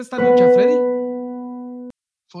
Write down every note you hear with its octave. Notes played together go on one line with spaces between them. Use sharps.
B3 B4